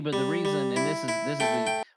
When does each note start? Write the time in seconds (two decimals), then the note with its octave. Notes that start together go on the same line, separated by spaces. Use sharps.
0.13 G3
0.45 G3
0.76 E4
1.08 E4
1.40 A3 G5
1.67 G5